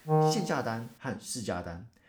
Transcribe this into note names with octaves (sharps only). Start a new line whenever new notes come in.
D#3